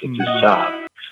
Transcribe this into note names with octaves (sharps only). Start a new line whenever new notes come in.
F#5
D#5
F#4
D#4
E4